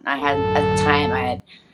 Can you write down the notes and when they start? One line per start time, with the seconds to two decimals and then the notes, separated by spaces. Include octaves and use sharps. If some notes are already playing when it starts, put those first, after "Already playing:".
0.21 A1 F#2 D3 A4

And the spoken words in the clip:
I had at the time I had,